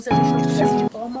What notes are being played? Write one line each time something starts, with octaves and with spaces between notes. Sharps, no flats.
C#3 E3 B3 G#5
B2 G#3 B3 G#5